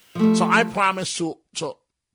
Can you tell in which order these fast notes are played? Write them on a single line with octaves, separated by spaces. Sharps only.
F3 A3 G3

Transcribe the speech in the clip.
So I promise to to